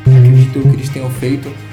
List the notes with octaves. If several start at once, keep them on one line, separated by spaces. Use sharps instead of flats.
C3
B2
C3
C#3